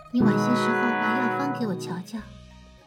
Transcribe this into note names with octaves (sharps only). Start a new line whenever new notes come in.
B2 D#3 F#3 G#3 B4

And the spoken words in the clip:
你晚些时候把药方给我瞧瞧。